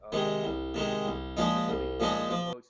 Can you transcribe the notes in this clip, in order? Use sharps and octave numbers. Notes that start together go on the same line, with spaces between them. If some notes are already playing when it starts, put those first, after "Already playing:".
C3 D#3 G#3
C2
C3 D#3 G#3
C2
A#2 F3 G#3 D#4
C2
A#2 F3 G#3 D#4
F3